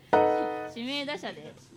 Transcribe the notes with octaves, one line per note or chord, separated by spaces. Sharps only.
D#4 A4 B4 D#5 F#5 A#5